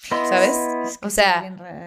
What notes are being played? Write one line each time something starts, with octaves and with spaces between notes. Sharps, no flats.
B3 E4 D#5 C6